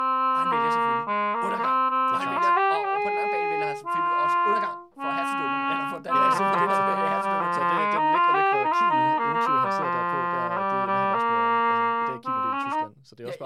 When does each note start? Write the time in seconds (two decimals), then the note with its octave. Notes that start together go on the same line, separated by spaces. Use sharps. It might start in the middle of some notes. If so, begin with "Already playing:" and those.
Already playing: C4
0.44 C4
0.52 A#3
1.07 G#3
1.34 A#3
1.58 A#3
1.63 C4
1.90 C4
2.19 C#4
2.37 F4
2.56 G4
2.75 G#4
2.84 G4
2.96 G#4
3.86 F4
4.99 C#4
6.10 C4
6.34 F3
6.38 G3
6.55 F3
6.66 G3
6.95 G3
7.23 G3
7.41 F3
7.59 F3
7.77 G#3
7.97 D#4
8.15 F4
8.34 G4
8.53 G#4
8.65 D#4
8.72 F4
8.90 D#4
9.19 A#3
9.34 A#3
9.46 C4
9.64 G3
9.83 F3
10.49 F3
10.57 G3
10.86 G3
11.14 A#3
12.25 C4
12.53 C#4
12.64 C#4
12.73 D#4